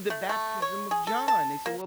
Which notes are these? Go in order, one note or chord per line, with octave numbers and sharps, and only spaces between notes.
A3
A3
C#5
G#4
A4
A5
A#3